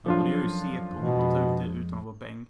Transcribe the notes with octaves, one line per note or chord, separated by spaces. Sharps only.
F#2 F3 D4 F4 A4
B2 E3
F2 G#3 B5